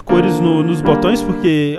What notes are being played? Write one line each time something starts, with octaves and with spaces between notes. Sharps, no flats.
D3 F3 A#3
D3 G3 A#3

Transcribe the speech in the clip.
cores no- nos botões, porque